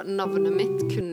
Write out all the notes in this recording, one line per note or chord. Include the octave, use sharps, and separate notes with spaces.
G3 G4
G3 F#4
B2 E4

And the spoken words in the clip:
navnet mitt, kun